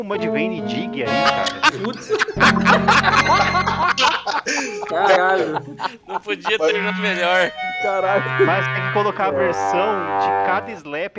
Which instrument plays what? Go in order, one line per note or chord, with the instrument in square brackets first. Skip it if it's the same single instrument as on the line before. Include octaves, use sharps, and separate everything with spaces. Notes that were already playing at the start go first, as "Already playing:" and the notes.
[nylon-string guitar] A3 A4
G#3 A#3
[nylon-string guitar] D2 C5 F5 [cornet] C#4
[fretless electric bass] F#1 G3 [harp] E3 F#3 A3
[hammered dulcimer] G4
[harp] D#4 [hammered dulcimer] C#5 [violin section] C7
[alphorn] G#4
[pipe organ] F#3
D#5
F#5
C3
[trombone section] G2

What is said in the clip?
o Mudvayne e Dig aí, cara. Putz. Caralho. Não podia terminar melhor. Caralho. Mas tem que colocar a É. versão de cada slap